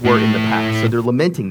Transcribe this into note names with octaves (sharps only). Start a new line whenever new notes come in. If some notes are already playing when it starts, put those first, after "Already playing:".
A2 A3